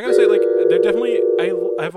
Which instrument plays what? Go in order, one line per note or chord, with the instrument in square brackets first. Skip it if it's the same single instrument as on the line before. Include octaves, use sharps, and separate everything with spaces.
[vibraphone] F4 F#4 G#4 A#4 B4 D5